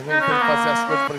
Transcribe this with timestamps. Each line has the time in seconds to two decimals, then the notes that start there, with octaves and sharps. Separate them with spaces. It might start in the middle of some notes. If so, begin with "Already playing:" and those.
0.10 D#4
0.21 C#4
0.31 B3
0.42 A#3
0.89 C#4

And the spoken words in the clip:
gente tem que fazer as coisas para